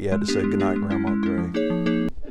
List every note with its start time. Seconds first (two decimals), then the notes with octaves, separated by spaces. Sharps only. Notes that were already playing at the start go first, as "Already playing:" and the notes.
0.12 G#3
0.28 B3 D4 G4
0.44 G#3
0.60 B3 D4 G4
0.76 G#3
0.91 C#4 E4
1.07 G#3
1.23 C#4 E4
1.38 F3
1.54 A#3 D#4 G#4 C#5
1.70 F3
1.86 A#3 D#4 G#4 C#5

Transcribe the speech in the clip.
you had to say goodnight, Grandma Gray.